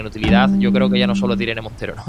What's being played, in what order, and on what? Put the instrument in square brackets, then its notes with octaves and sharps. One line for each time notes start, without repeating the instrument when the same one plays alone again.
[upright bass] G3 D#4